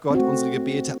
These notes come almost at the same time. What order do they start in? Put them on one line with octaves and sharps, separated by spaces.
C4 F#4 A3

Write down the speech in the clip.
Gott unsere Gebete